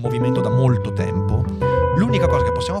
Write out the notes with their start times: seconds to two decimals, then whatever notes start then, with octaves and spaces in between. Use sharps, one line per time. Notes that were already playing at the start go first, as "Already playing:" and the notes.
0.05 C3 A4
0.21 C4 B4
0.36 F#3 B4
0.52 C3
0.68 G2
0.84 G2
0.98 F#3 A4
1.15 G2
1.31 E2
1.46 G3
1.61 C3 B4
1.72 C5
1.77 E2
1.82 B4
1.93 C3
2.09 C3 B4
2.18 C5
2.24 E2 B4
2.40 E2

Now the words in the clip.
movimento da molto tempo. L'unica cosa che possiamo